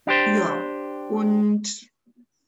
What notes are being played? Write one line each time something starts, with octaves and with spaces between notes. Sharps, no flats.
D4 G4 C5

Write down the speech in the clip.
ja, und